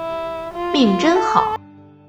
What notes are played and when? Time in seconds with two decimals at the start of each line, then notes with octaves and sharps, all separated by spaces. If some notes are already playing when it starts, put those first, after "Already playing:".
Already playing: E4
0.54 F4
0.84 F4
1.15 A4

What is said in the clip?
：“命真好，